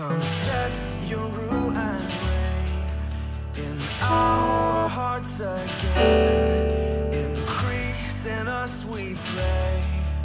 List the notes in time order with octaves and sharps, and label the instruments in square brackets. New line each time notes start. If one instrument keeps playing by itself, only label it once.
[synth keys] E3
C#2 C#4
[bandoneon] A2 E4
[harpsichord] G3 A3 B3 D4 F#4